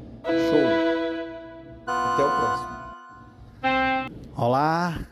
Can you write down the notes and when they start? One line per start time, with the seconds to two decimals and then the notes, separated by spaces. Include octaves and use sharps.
0.25 E4 B4
1.88 B3 F4 F#6
3.63 C4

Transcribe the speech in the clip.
Show. Até o próximo. Olá,